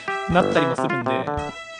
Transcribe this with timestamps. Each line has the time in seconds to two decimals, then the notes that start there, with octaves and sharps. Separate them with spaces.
0.08 G4
0.40 G1
0.57 E3
0.78 C3
0.90 F4
1.06 C3
1.27 D3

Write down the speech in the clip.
なったりもするんで